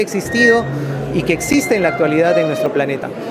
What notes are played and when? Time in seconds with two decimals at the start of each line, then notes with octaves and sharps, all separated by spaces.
0.28 A#6
0.60 C#3
0.92 A1
1.37 C7
1.83 F5
2.24 D#5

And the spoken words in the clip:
ha existido y que existe en la actualidad en nuestro planeta.